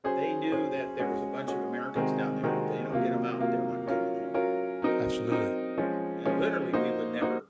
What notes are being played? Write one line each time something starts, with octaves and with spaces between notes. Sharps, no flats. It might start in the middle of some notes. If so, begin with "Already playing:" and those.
F#3 C#4 G#4 C5
F#3 C#4 G#4 C5
G#3 C#4 F#4
G#3 C#4 F#4
C3 D#3 G#3 C4 F#4
C3 D#3 G#3 C4 F#4
C3 F#3 A#3 F4
C3 F#3 A#3 F4
F#3 C#4 F4 A#4
F#3 C#4 F4 A#4
F#3 C4 D#4 A#4
F#3 C4 D#4 A#4
F3 G#3 C#4
F3 G#3 C#4
A#3 D#4 F#4 C5
A#3 D#4 F#4 C5